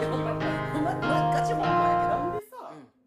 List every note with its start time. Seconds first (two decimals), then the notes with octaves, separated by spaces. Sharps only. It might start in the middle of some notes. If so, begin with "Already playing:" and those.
Already playing: G#2 D#3 G#3 C4 D#4
0.40 C3 G#3 D#4
1.02 D#3 A#3 F4
1.63 A#2 F3 C4 F4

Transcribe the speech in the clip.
やほんまにまガチ本コアやけど。なんでさ、うん。